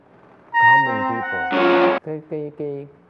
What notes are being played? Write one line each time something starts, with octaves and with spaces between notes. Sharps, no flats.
A#5
C4
F#5
F#2 F3 C#5